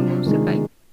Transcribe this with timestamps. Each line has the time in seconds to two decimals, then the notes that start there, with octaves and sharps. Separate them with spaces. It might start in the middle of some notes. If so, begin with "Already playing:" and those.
Already playing: C3 D4 F4
0.26 D#3 G#3